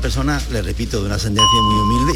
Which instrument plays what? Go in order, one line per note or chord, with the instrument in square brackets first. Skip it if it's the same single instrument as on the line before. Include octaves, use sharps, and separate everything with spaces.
[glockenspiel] C6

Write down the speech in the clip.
persona, le repito, de una ascendencia muy humilde